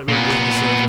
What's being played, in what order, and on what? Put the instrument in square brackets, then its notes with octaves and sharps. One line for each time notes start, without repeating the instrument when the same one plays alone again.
[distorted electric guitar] A#2 B3